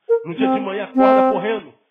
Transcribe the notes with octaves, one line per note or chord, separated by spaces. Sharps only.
A#4
C4
C4